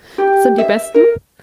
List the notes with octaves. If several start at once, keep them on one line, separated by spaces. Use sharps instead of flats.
G4
E5
A#4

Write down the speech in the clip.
Das sind die besten.